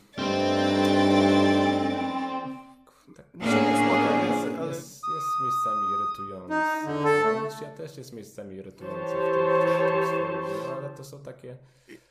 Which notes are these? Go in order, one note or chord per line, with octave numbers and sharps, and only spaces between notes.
G2 A3 C4 D#4 B4 D5 A6
A2 A#3 B3 C#4 D4 G#4
D#6
D#4
D3
A4
A3
E3 G4 C5 C#5 A5